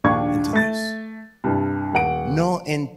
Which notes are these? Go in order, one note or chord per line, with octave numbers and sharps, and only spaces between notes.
A#1 D#2 D4 F5 C#6 G#6
A3 A6
C2 G2
D#1 F#5 D7